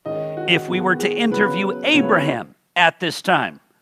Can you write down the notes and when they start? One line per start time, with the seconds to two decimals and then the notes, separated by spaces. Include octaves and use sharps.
0.05 D#3 G#3 C#4 D#5
0.37 F#4
0.68 D#3 G#3 B3
0.99 G#4
1.31 C#3 F#3 B3 B4
1.94 C#3 F#3 B3 C#5
2.03 B4
2.12 C#5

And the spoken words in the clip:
If we were to interview Abraham at this time,